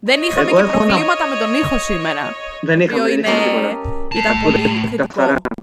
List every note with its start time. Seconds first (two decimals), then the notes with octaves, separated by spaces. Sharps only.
0.12 C#5 D#5
3.26 C#4 G4 A4 A#4 D#5 A#5
4.12 A2 A5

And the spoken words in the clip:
Δεν είχαμε Εγώ και έχω να- προβλήματα με τον ήχο σήμερα. Δεν Το είχαμε, οποίο δεν είχαμε είναι... τίποτα. ήταν Ακούτε πολύ θετικό. καθαρά.